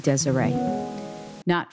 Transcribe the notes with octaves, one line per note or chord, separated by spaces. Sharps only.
E3
D#3
B3
C#4
G#3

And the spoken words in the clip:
Desiree, not